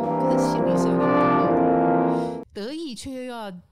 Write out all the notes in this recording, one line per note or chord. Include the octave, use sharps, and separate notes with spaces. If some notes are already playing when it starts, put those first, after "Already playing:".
Already playing: G2 E3 A#3
C4
C2 A#2 F3
D4
F2 E3 A#3